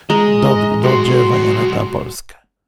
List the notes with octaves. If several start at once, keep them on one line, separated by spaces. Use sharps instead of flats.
G#3 D#5 A#5
B1 F#4 C6